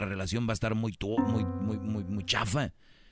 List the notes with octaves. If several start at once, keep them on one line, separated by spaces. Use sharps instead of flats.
F#2 B3 C4